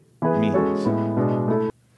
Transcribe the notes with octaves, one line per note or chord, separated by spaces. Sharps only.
E3 B3 E4 G#4 B4
G#3 C#4 F#4 A4 C#5
A2 G#3 B3
B2 G#3 D4
A3 E4 A4